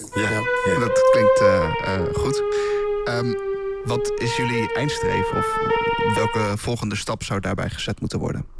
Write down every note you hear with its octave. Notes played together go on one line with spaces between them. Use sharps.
B4
C5
A#4
G#4
G4
G#4
A#4
A#4
A4
A#4